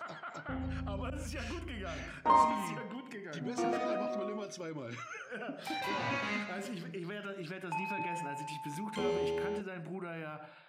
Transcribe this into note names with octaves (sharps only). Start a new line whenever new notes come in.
A1 E2 C4
D#5 G5 A#5 C6
B3
A2 A#3 F4
D#5
F#4
G5
C5 B5
A#2 B3
C#4
G#3
A5
E2 C6